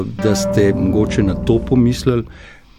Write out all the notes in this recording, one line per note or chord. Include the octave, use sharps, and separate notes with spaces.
A#1 D#2 G3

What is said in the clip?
da ste mogoče na to pomislili.